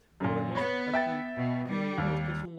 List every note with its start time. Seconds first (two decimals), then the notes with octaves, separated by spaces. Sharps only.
0.20 F#2 A#2
0.55 B3 C#5 B5
0.94 E5 G5 A6
1.37 B2
1.68 G3
1.98 D#2